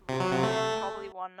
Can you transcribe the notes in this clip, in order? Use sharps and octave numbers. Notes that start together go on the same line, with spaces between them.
C3
F#3
C3
A3